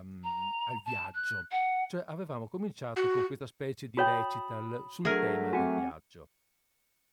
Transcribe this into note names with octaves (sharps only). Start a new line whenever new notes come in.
A#5
A5
F#6
F#5
F#4
F#4 C#5 G5 A5 B5 D#6
F#3 A3 D4 G#4 A#4 E5 A#6
C4 F#4 F#5 G#5